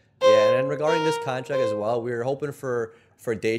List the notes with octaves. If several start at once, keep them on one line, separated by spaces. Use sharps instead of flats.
C5
A#4
C5